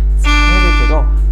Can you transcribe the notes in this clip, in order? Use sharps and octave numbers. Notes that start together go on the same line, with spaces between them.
D4